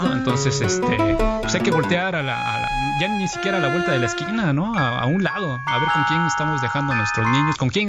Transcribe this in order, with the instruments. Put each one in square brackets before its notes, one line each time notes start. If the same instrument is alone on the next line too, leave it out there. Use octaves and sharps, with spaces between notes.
[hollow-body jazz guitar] C4
C#3
F#3
B3
E4
A3
A2
A#2
B4
G2
[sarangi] G#5
F4
[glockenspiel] G#6 C#7 D7
C#6 G#6
A#5 D6 F#6 C7 C#7 G7
G#5 E6 F#6 G#6 F7
D#6 G6 A6 D#7
A#5 C6 C#6 C7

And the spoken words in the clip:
¿no? Entonces, este, pues hay que voltear a la, a la, ya ni siquiera a la vuelta de la esquina, ¿no? A, a, un lado, a ver con quién estamos dejando a nuestros niños, con quién